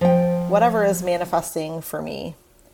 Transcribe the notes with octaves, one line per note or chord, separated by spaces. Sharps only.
F3 G5